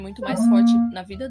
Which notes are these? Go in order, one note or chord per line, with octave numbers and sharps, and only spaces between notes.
C5
C4
F#3
A3
A#3